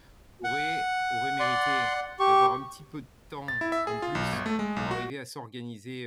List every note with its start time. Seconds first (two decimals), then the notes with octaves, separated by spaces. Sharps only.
0.44 F#5
1.40 D5 C6
2.20 G4 C#6
3.48 A6
3.61 E4
3.72 E5
3.87 G#4
4.02 F4
4.15 B1
4.33 G1
4.46 A3
4.59 G#3
4.76 B1
4.91 F#4